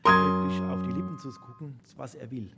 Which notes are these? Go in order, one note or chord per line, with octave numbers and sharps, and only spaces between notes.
F#2 A#4 C6 D#6 G#6